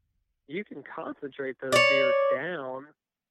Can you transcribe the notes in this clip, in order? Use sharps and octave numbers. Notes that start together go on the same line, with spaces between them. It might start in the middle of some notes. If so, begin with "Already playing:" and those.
C#5 D5